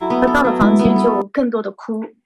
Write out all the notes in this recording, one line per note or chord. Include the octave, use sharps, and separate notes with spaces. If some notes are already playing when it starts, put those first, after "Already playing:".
Already playing: F#3 E4 A4
B3
A4
F#3
G#3 E4
B3
G3
A4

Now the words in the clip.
他到了房间就更多的哭，